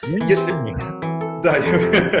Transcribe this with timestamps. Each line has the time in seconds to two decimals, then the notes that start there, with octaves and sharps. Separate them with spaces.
0.03 A#4
0.20 E3
0.37 C4
0.49 A#3
0.81 F#3
1.02 E3
1.21 A4
1.50 B3
1.65 F2
1.82 C3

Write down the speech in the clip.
Если... Да,